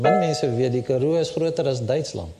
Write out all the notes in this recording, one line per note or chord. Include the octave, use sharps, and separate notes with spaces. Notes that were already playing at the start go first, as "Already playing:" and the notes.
A#4 D#5 F#5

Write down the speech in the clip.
min mense weet die Karoo is groter as Duitsland